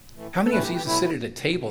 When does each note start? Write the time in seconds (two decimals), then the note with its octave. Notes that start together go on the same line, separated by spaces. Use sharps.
0.16 A2 E3 A3
0.44 A4
0.50 A2 E3 A3 B4
0.62 G4
0.74 G4
0.85 B2 F#3 A3 E4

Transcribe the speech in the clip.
How many of us sit at a table?